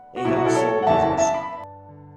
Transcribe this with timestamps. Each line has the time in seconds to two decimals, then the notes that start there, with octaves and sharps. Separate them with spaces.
0.16 F#4
0.25 B1 B2 F#3 E4
0.36 F#4
0.45 E4 A4
0.55 A4 C#5
0.82 F#5
0.87 F#1 E2 E3 E5 A5
1.02 E5 A5
1.18 E5 A5
1.34 B5